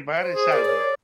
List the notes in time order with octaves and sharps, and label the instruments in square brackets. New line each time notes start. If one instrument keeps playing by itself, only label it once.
[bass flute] C5
[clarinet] G#4
[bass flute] A#4 [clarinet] D5
[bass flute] C#5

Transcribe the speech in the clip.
pagar el saldo.